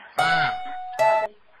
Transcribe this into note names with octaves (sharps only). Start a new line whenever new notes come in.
F#5
E5 A5